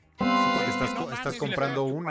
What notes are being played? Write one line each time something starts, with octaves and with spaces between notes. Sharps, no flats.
G3 B3 C4 B4 F5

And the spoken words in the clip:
Sí, porque es que estás, no co- mames, estás comprando una.